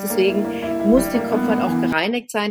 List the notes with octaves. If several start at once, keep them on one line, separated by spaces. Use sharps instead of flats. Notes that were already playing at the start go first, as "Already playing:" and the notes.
Already playing: G3
A#3
E4
A#3
E4
E4
G3
A#3
B3
B3
E3